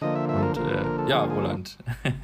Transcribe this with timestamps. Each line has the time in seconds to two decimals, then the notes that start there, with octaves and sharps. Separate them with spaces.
0.01 D3 F3 A#3 D#5
0.16 E5
0.29 E5
0.38 A4
0.43 A#4
0.56 D3 F3 A#3 A#4
0.70 B4
0.84 A#4
0.98 A4
1.11 D3 F3 A#3 G#4
1.30 G#4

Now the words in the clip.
Und äh, ja, Roland,